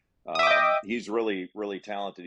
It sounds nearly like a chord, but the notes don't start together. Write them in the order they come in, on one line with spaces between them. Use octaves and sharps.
D#6 E5 D6 G5 D#5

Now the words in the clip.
um, he's really, really talented.